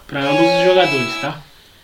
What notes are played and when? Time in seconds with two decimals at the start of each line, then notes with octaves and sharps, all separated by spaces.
0.22 C#5 G#5
0.80 E4 E6